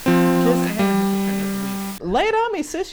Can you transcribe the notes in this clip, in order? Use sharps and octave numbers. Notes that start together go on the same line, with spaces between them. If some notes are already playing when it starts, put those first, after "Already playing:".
F3 C4
G3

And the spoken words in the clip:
No, this. I have a hypocrite of the week. Lay it on me, sis.